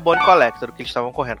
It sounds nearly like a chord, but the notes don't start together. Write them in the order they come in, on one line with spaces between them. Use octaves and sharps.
F#5 A5 D6 C#6